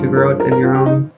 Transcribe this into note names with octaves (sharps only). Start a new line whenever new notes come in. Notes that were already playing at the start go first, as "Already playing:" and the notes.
Already playing: G2 F3
A#4
A#4
A#4
F4
G4
D#4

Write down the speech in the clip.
could grow it in your own